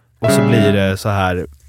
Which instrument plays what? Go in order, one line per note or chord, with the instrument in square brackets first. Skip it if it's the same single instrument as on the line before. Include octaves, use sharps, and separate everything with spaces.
[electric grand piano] C#3 E5 [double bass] G3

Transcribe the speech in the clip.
Och så blir det så här